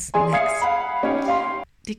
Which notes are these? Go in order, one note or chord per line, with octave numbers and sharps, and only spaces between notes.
G#4 D5 G#5 C6
E5 F5 D#6 G#6 C7 C#7
F5 F#5 B5
C#4 D#4 G4 C#5
G4 F5 C6